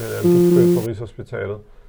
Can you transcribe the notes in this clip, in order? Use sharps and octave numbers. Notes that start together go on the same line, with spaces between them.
F3
F3